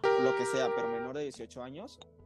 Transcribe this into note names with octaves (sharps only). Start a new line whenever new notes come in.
G4 A#4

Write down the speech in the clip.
lo que sea, pero menor de 18 años,